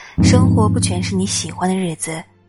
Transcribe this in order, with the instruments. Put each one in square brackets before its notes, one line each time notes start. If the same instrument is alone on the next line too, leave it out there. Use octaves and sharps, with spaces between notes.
[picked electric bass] F2 G#2 B2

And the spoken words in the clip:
生活不全是你喜欢的日子，